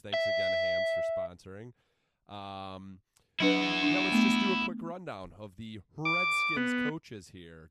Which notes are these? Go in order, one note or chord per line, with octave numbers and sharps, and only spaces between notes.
E5
F#3 D4 E4 B4 F#5
D4
A3 B3
D6
B3